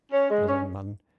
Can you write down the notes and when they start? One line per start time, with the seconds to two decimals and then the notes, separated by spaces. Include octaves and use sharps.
0.12 C#4
0.30 G#3
0.48 C#4